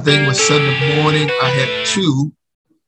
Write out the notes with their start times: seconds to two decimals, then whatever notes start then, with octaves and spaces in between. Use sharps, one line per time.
0.09 G3 A#3
0.39 C#4 G4 A4
0.81 A#4
1.28 F#4 B4
1.45 A3 B5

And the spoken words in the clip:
think it was Sunday morning. I had two